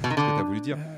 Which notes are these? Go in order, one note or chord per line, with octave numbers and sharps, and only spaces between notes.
B2
D#3
D3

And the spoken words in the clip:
ce que tu as voulu dire.